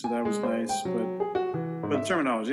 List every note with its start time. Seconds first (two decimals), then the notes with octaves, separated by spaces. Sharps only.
0.04 G#5
0.25 G#3
0.43 C5
0.69 G5
0.85 F#3
1.20 G#4
1.35 F#4
1.54 E3
1.83 G#2
1.95 E5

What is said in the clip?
so that was nice. But but the terminology,